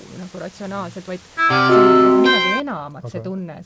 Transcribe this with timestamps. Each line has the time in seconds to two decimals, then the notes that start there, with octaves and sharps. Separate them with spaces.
1.37 E4
1.50 C3 D5 F#5 F6
1.69 F#4 A4 D#5
2.25 C5 G5